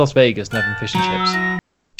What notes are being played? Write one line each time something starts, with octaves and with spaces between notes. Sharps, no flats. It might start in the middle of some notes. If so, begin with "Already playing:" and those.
A#3 F#5 A5
F#3 A#5 G6
E6
E4 A#6